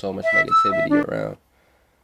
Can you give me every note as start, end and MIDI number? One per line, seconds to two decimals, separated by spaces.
0.24 0.41 76
0.48 0.71 88
0.71 0.83 76
0.90 1.00 62